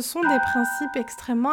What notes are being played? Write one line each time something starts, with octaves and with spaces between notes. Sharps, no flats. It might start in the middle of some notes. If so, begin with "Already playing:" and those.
G5 A#5 B5 F#6 G6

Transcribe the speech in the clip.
sont des principes extrêmement